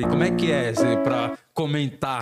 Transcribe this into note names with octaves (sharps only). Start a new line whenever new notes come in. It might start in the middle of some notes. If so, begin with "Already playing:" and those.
A#1
C#4 E4